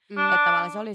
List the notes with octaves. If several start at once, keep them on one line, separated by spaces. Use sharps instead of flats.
D4